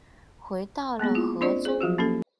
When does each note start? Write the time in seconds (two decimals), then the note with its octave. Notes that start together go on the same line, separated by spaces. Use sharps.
0.99 G#3 A#3 B3 G#4
1.15 E4 F4
1.41 C4 D4 F4 C5 D5 D#5
1.65 G#4 C5
1.81 F3 F#3 F4 F#4
1.98 A#3 C#4 G4 A4